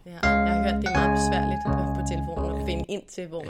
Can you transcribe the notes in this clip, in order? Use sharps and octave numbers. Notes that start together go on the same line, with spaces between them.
C#2 C#3 G#3 F5
F#5
C#2 C#3 G#3 G#5
C#2 C#3 G#3
C#2 C#3 G#3